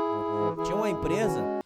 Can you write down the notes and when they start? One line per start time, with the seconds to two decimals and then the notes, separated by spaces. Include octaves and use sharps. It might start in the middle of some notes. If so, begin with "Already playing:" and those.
Already playing: E4 G#4
0.09 G#2
0.25 G#2
0.40 E3
0.56 E3 E4 G#4
0.72 G#3
0.88 F#2
1.05 C#3
1.20 E3 C#4 F#4
1.37 G#3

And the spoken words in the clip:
Tinha uma empresa,